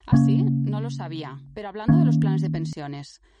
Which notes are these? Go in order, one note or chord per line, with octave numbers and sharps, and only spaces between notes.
C#3 A#3 C#4
D#3 A#3 C#4